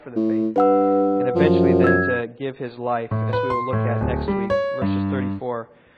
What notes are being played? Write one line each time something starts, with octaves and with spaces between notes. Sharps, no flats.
A2
G2 B4 F#5 E6
F#2 F3
E6 G#6
A2
B4
C6
A2
D1
G3
C#5
G2